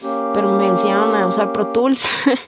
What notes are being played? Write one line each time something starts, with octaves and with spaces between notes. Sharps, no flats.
A#3 C#4 G4